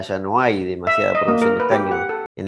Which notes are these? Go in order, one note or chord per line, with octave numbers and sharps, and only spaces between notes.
E5
D#5
A#3
A#4
B4
G4
F#5
A4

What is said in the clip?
ya no hay demasiada producción de estaño en